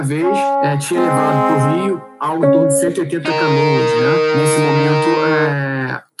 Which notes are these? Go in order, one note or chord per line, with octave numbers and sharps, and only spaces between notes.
C#4
G#3 C4
C#4
D#4 A#4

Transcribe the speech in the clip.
vez é, tinha levado para o Rio algo em torno de 180 canoas. Né? Nesse momento, é,